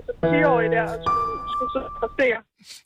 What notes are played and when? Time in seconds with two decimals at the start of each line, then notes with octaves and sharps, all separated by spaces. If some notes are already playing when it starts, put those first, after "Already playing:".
0.23 E3
1.06 D6